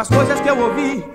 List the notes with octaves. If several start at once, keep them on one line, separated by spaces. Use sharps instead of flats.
D#3 G3 C4 G4
G#4
A#4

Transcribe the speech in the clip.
As coisas que eu ouvi.